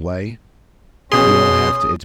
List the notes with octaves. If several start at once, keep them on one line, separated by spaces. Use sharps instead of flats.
B2 C#4 G#4 C6 D#6